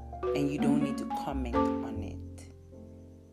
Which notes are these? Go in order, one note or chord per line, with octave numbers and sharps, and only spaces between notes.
F#4 B4
A3 A#3 C#4
G#5
A#3 C#4 A4 C5 A5 D6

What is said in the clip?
and you don't need to comment on it.